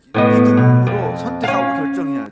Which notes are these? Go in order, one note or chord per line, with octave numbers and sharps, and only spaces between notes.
A2 B3 D#5
B2
F2
C#4 F5